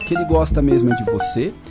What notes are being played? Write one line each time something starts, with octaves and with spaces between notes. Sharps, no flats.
E7
F5
D2
G#1
F4
F#5
A#4
F#5